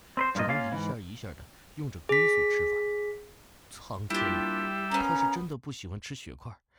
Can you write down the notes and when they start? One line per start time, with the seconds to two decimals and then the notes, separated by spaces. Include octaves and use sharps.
0.17 C4 B4 C5
0.35 G2 F3 A#3 F4 D#5
0.48 A#3 C#4 F4 F5
0.72 G#2 E3
2.09 G#4 B6
4.10 G3 A#3 D4 E4 F4 G4 E5
4.91 A#3 B3 C#4 A#5